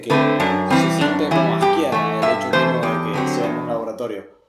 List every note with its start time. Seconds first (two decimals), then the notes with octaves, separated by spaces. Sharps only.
0.10 D3 A3 C4 B4
0.40 F#2 D4
0.70 E3 G3 C4
1.01 F#2 D4
1.31 E3 G3 E4
1.61 G2 G4
1.92 E3 A3
2.22 G2 E5
2.53 E3 A3 C5
2.83 E2 G4
3.14 D3 F#3 A3 C4
3.44 E2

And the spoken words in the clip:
que se siente como asqueada el hecho mismo de que sea en un laboratorio